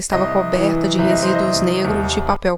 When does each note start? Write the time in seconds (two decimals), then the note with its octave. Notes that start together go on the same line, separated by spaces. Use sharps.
0.12 C2 D#5
0.55 E3
0.98 C2 E5
1.11 D#5
1.23 C5
1.35 D#5
1.41 C2
1.85 D#2